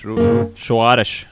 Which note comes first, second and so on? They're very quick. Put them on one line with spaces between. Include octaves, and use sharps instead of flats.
A#3 C#3 G#2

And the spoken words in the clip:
Ru, Šuāreš.